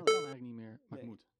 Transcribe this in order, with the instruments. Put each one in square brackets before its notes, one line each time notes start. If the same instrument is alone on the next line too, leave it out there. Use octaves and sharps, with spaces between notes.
[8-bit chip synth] A4